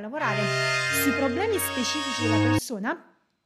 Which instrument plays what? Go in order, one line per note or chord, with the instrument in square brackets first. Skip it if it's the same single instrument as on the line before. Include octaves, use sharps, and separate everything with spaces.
[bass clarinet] C3 [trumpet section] C4 F4 C5 D#5
[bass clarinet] F#2
[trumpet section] D#4 F#4 C#5
[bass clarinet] G#2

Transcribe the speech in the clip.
lavorare sui problemi specifici della persona